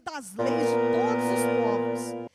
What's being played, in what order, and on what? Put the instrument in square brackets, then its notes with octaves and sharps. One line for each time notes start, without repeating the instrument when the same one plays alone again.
[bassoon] A#2 [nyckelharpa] B3 A#4